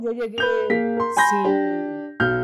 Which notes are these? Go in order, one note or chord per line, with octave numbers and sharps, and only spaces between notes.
B4 G6 F7
A#3 G#4 F5 B6
A#4 C6
G#5 B5 C6 G6 A#6
D4 G4
B1 F6 G6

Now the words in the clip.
Yo llegué sin...